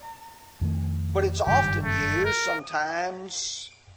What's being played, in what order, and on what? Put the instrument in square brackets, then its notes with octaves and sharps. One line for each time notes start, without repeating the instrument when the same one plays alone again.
[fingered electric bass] F2 D#3 A3
[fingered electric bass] F#1 G2 D#3 [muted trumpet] G4
[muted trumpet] A3
A#4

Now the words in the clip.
But it's often used sometimes